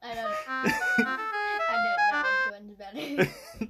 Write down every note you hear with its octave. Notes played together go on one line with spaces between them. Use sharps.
D#5
C4
A5
F#5
C4
A4
G#4
E5
F5
G#5
D4
C5